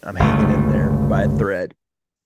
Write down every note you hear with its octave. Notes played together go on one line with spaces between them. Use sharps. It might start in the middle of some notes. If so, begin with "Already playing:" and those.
G1 C#2 A3